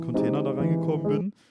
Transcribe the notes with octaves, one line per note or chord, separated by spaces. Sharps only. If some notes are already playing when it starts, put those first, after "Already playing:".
Already playing: E3
G#3 C4 D#4 G4
E3
G#3